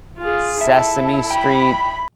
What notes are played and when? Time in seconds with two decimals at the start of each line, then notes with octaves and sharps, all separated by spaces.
0.18 F4 G#4
0.61 E4 A4 E5
1.31 G5 B5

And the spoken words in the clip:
Sesame Street,